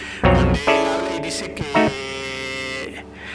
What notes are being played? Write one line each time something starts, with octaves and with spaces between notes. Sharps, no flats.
B1 F2 F#3 C4 C#5 A#5
C#4 E4 G#4 A4 D5 E5
A3 D#4 F#4 E5 A#5